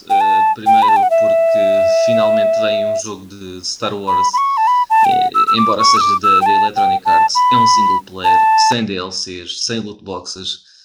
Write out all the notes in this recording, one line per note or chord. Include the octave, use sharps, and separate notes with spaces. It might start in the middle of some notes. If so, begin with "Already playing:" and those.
G5
A5
G5
B5
A5
G5
F#5
E5
B5
B5
C#6
A5
B5
A5
G5
F#5
E6
E6
D6
C#6
E6
D6
E6
G5
A5
G5
A5
B5
A5